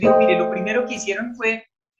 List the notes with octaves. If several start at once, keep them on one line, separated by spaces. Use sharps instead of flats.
A3 C5 D#5 G5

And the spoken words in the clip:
dijo, mire, lo primero que hicieron fue